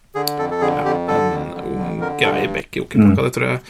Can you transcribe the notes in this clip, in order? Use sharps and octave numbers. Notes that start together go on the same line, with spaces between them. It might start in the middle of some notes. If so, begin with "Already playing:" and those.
D3 G#4
F2 A4
A4
D3 G#4
F2 G4
D3 A4
F2
D3
F2
D3 A#4
G2 A4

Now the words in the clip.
Ja, en ung, grei bekk i Jokkipolka, det tror jeg.